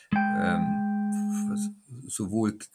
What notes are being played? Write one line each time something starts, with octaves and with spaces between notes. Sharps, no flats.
G#3 G5